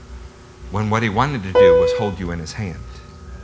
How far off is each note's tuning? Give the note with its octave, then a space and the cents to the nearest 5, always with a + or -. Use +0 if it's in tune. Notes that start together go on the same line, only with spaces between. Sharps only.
B4 +10